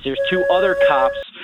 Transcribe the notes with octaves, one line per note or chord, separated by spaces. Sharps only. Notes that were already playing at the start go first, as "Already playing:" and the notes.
C#5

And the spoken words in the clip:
There's two other cops,